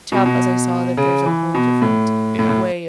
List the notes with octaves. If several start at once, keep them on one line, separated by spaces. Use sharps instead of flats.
B2
B2
C#3
E3
B2
A2
A2
A2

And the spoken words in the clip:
Chiapas. I saw that there's a whole different yeah, way